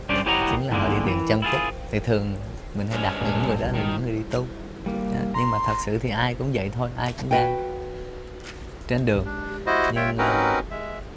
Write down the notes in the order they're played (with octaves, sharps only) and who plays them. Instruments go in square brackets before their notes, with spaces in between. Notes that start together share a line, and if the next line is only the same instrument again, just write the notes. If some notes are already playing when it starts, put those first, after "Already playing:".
[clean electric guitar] G2 C#4 D4 C5 D5
E4 G4 C#5 D#5 F#5 A#5
E2 G#2 D3 G#3 A#3
E3
E4 F4 G#4
[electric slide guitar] G2 G#3 C#4
[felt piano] D#1
[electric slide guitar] D#3
[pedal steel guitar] G3 A#3
[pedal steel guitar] A#5 [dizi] C6
[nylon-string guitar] F#4 B4 G5
[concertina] D4
E4 F#4 C5 D#5
F4 C#5 E5 G5
C4 C#4 D#4 F#4 A#4 B4
G#3 E5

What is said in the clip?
chính là họ đi tìm chân phúc. Thì thường mình hay đặt những người đó là những người đi tu. À, nhưng mà thật sự thì ai cũng vậy thôi ai cũng đang trên đường. Nhưng uh,